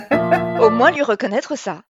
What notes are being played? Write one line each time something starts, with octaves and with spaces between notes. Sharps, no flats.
A#2 F3 A#3 E5
E5
D5